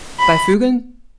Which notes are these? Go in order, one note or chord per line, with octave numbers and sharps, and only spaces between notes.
B5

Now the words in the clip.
bei Vögeln